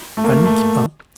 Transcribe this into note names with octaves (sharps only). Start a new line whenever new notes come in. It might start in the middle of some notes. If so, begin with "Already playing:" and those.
A3
A#3
A3
A3